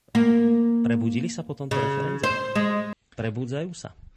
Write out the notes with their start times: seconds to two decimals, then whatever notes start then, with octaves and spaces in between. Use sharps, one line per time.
0.15 A#3
1.71 C#3
2.23 C5
2.55 G#3